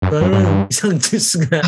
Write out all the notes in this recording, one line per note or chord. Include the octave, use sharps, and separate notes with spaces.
F#2
F#2
G#2
G2